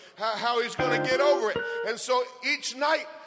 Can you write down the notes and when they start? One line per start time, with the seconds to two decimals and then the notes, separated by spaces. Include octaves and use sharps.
0.79 D3 D#4 F4 C5 G5
1.11 F4 G4
1.56 A#4 F#6